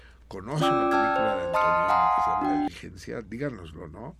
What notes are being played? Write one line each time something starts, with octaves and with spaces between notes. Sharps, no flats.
C#4 F4 D5 G5 D6 E6
D5 G5 A5 E6 F6 G#6
C5
D#5 A5 C6 D#6 F6 C#7
F5 F#5 G#5 A#5 C6 D#6
D4 F#4 G5